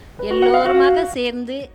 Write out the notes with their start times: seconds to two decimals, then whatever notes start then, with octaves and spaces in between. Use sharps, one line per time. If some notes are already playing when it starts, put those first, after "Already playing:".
0.19 B4
0.31 F#4
0.42 F#5
0.54 F5
0.65 F#4